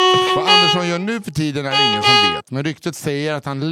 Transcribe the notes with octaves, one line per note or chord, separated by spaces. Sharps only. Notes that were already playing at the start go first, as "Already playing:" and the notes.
Already playing: F#4
G#4
G#4
G#4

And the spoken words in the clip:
Vad Andersson gör nu för tiden är ingen som vet, men ryktet säger att han